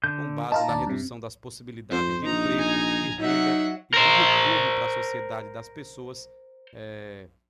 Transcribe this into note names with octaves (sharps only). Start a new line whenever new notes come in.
D3 G6
D#4 F4 A#4 A5 A#5
D#2 D4 D5
G2 C3
F2 C5
A#1 D#4 A#5
G#5 A#5
F#3 D#4 E5 F#5
A#4 C5